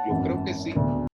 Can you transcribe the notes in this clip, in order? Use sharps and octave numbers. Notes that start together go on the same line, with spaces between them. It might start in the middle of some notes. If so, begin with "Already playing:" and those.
Already playing: F#5 A5
G#1 F#2 E3
E1 D2 D3